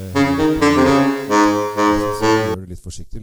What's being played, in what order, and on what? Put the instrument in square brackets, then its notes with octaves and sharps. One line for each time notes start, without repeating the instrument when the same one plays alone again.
[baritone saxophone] C#3
D#3
D3
C3
C#3
G#2
G#2
A2